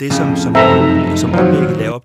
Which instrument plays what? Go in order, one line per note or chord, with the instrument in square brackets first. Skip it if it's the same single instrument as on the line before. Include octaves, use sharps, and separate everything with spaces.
[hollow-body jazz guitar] F2 A2 C#3
[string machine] F#2 C3 D#4 [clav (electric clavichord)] C4 A4 B4 [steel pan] E5 A#5
[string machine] D#3 [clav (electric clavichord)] F3 F#3